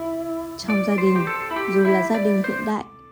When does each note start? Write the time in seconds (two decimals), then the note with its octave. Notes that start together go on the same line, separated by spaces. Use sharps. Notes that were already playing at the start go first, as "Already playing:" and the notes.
Already playing: E4
0.70 D5
0.98 C5
1.16 G4
1.27 A4
1.51 E4
1.56 G4
1.85 E4
2.14 D5
2.44 C5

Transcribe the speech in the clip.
Trong gia đình, dù là gia đình hiện đại,